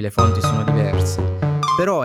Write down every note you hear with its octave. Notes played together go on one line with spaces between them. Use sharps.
F#2 D#6
D3 D#6
D3
F#2
F#2
D3
D6
C6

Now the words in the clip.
le fonti sono diverse. Però